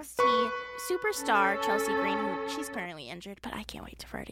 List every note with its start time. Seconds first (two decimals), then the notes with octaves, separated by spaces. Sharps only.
0.19 B4 C#6
1.13 C#4 A4